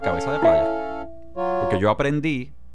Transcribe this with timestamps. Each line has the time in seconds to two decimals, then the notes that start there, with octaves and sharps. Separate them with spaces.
0.02 C#4 A4 F5
0.42 E4 E5
1.37 F#3 F4 C#5